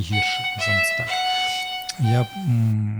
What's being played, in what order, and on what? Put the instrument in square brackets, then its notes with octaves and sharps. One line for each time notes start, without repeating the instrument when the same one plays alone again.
[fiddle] F#5
E5
F#5
G5